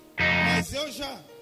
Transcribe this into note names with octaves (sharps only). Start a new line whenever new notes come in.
F2 D#4